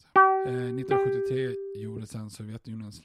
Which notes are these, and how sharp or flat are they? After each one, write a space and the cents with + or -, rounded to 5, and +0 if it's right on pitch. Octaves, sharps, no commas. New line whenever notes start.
G4 -40
G4 +5